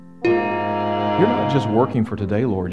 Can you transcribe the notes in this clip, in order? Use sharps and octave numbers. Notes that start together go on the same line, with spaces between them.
G#2 A#3 F4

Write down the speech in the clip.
You're not just working for today, Lord.